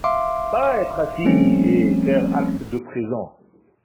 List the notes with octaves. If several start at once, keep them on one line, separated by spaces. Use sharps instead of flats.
E5 F5 C6 D6
F3 G3 A3 C4 C#4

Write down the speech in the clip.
Pas être assis et faire acte de présent.